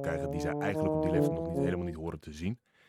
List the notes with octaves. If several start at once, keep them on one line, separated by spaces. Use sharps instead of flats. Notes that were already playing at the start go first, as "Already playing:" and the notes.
Already playing: C#3
D3
D#3
D3 E3
C#3 F3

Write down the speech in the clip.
krijgen die zij eigenlijk op die leeftijd nog niet helemaal niet horen te zien